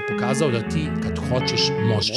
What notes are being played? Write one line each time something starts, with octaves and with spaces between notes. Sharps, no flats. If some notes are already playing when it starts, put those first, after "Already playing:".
Already playing: G#4
G#3
A3
F#3
E2
A3
E2
C#3
F#3 A4
C#3
F#3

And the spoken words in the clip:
pokazao da ti kad hoćeš možeš.